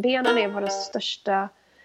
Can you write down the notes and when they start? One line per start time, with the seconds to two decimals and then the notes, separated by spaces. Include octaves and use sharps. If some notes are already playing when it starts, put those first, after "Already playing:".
0.24 A#3 E4 A#4
0.66 G3